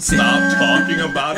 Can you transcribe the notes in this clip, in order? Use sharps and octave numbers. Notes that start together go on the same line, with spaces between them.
F#3 G#3 C#4 G6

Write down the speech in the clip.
stop talking about